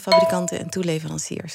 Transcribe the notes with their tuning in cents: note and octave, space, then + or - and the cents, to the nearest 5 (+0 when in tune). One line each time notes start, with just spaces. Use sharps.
E5 +0 B5 +0